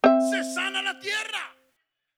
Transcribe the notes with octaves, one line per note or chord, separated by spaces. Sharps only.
C4 E5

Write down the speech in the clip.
se sana la tierra.